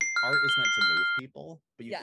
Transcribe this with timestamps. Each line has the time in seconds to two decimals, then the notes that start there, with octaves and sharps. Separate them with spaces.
0.01 C7
0.16 F6
0.33 F6
0.49 G7
0.65 C7
0.81 F6
0.97 F6